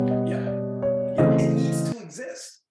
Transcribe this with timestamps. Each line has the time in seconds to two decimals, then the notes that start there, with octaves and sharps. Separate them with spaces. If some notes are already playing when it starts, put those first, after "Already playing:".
Already playing: B2 G3 B3 C#5
0.11 D#5
0.47 D5
0.82 C#5
1.18 C#3 E3 A3 C4 D#5